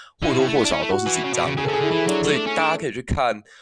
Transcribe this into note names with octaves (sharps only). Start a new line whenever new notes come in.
D3 E4
B2
C#3
A3
B3
D4
C#4
A3
F#4
E3
C#3
B2
C#3
C#3 G#4
A4
C#3
G#4
D3 E4
E3 E4
F#3 D4
F#3 A3
D4
C#4
D4